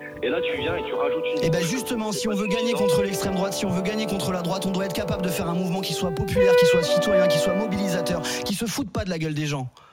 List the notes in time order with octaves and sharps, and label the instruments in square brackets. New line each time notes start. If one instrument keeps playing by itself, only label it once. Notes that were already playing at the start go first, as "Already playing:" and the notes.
Already playing: [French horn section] D2 D3 B3 D4
B4
A4
B4
B4
A4
B4
B4
B4
D2 D3 A3 D4 G4
B4
G4
G4
B4
B2 B3 D4 D5
D5